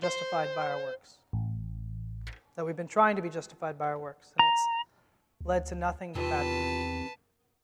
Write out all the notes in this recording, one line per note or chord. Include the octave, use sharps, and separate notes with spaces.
C5
A1
A#5
D2
E2 C3 D#3 E3 F4 B4 A5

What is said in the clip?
justified by our works. That we've been trying to be justified by our works, and it's led to nothing but bad fruit.